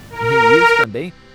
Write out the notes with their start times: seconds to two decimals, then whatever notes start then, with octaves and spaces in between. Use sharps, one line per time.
0.10 A#4